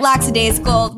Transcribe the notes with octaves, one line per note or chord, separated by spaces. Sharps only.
D#2
D#4
A1 E4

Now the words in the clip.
lackadaisical.